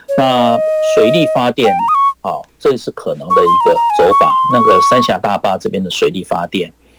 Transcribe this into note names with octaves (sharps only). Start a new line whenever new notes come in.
C#5
D#5
G5
A#5
D#6
C#6
C#6
C6
A#5
A#5
G#5
C#6
C6
C#6